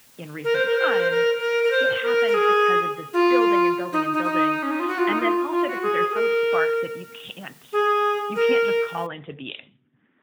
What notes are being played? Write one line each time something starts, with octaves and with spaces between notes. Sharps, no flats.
A#4
C5
A#4
C5
A#4
C5
A#4
A#4
A#4
C5
A#4
A#4
G#4
F4
D#4
D#4
D#4
C#4
D#4
F4
F#4
F4
D#4
F4
F4
F#4
G#4
G#4
A#4
G#4
A#4